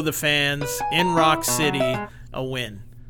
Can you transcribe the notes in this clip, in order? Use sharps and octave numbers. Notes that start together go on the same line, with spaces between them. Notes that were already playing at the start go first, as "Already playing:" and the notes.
B4
G#5
A#5
E4
B2
F#3
E5
G#3